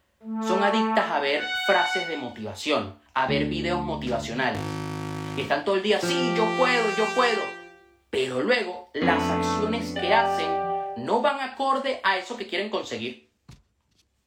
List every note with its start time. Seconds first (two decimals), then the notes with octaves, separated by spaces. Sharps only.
0.23 A3
1.32 F#5
3.28 D2
4.54 G#1
6.03 F3 G4
9.02 F2 A3 B3 C#4 D4
9.96 G4 D5 D#5 F#5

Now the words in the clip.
Son adictas a ver frases de motivación, a ver videos motivacionales. Y están todo el día, sí, yo puedo, yo puedo. Pero luego las acciones que hacen no van acorde a eso que quieren conseguir.